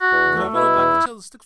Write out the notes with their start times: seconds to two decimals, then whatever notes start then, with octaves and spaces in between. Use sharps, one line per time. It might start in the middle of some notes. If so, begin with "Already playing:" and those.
Already playing: F#4
0.11 E2
0.33 A3
0.55 B2 E4
0.77 E2